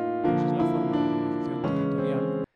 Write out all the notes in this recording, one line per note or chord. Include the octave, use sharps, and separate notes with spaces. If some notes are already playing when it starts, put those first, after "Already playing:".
Already playing: A2 A#3 D#4 F4
D3 F3 A#3
E4
D4
C#3 E3 G#3 C#4
C4